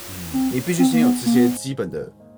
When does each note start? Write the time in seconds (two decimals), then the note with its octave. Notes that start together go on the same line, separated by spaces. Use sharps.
0.33 C4
0.79 C4
0.93 A#3
1.03 B3
1.26 A#3
1.36 B3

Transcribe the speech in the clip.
嗯，你必须先有这些基本的